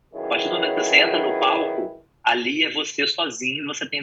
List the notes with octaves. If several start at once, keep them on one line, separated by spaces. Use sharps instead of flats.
D#3 F#3 C#4 E4 G#4 B4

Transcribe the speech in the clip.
A partir do momento que você entra no palco, ali é você sozinho, você tem